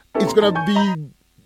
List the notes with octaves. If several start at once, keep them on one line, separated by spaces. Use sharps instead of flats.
A3 B3 C#4 E4 G4 A4
A#5 C6
F#1 D#4 A5
G#5 C#6 G6
D#5 A#5 B5 G6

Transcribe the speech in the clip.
it's going to be